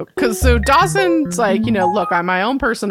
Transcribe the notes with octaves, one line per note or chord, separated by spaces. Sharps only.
F#4
D2
A#6
D#3
C5
F3
A3
A2
G#5
D#6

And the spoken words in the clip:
Because so Dawson's like, you know, look, I'm my own person.